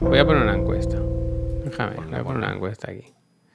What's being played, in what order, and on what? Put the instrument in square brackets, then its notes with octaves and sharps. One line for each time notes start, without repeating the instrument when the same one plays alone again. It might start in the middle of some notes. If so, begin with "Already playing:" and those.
[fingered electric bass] D#1 A#1 F3 [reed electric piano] E4 B4 C5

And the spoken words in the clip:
Voy a poner una encuesta. Déjame, voy a poner una encuesta aquí.